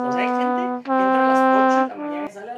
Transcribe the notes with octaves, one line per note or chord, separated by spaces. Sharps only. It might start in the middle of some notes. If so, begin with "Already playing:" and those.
Already playing: B3
C4
D4